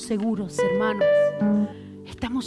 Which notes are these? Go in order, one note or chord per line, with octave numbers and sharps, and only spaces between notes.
B4
D5
G#3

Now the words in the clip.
seguros, hermanos. Estamos